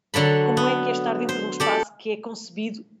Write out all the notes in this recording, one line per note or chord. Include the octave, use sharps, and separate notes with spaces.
D3 F#3 A4 B5
B3
C5
G4 A4 D5